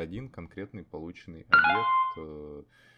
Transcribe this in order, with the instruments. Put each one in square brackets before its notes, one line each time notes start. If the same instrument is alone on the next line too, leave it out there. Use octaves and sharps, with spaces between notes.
[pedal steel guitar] F6
F#6
G#5
F5
C6